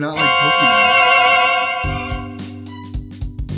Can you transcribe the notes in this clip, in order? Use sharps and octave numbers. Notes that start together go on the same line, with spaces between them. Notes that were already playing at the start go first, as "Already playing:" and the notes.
C5 F5 F#5 C#6 F6 G6